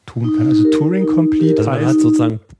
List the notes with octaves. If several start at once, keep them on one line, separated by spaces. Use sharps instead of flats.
D#4
G4 A#4
D#4
G4 A#4
D#4